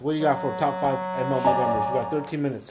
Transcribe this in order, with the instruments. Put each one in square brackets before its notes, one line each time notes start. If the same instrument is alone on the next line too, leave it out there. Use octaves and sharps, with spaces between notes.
[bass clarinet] F#3
[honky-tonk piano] D5 G#5 A#5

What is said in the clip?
What do you got for top five MLB memories? We got 13 minutes.